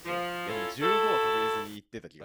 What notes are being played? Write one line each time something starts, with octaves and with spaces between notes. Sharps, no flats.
F3
C#4 E4 F4 A4
E4 F#4 A4